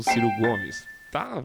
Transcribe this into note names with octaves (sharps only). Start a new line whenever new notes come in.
G5 C7 E7
A6